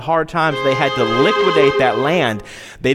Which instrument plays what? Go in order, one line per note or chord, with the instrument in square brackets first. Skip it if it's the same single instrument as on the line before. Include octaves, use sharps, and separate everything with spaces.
[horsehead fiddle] G#4 [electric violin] C5 C6